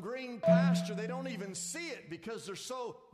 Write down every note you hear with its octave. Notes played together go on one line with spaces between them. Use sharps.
F3 E5